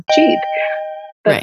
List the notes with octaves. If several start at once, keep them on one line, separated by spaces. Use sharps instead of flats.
D#5 G5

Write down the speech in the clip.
cheap. But right.